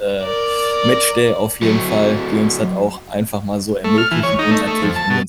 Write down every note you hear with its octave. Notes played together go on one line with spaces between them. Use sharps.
A#4 D5
F#3 A3
A3
F6
E3
C#5
D#4
A3
A3
F2
A5
B2